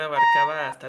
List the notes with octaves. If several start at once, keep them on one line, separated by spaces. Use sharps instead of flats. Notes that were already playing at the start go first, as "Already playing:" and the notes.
A#5